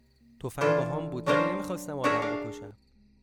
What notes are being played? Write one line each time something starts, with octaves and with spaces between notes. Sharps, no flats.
A#2 E3 D4 E4 F4 A4
F#3 C#4 D4 A#4 C5 F5
D4 F#4 G#4 A#4 C#5 E5
D4 F5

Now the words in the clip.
تفنگ با هم بود ولی نمی‌خواستم آدم بکشم.